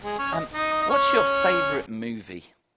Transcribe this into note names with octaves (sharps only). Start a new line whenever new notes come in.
G#3 G#4
C#4 C#5
D#5
D#4 D#5
D#5
C#4 C#5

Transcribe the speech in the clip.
Um, what's your favorite movie?